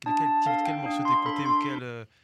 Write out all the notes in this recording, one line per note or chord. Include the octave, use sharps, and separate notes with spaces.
D4 A5
A5
A4 F5
G5
D4
C6
A4 B5
C6